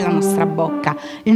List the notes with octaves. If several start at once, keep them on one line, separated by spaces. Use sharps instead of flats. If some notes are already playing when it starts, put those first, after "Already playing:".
Already playing: G3
D4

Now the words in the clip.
la nostra bocca, il